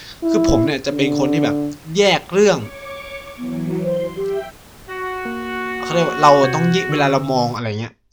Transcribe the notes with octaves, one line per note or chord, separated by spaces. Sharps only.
E4
D3
C#5 C#6 D6
E3 F#3 B3
C5 C6
G4 E5 G5
F#4
A#3
C3 G6 G#6
D3 E6